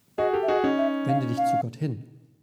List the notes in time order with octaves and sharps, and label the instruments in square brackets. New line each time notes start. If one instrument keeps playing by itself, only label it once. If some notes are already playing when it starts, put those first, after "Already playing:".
[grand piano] F#4 G#4 [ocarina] D#5
[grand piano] G4 A4
[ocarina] E5
[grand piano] F#4 G#4 [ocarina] D#5
[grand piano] C#4 D#4
[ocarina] E5
F5
F5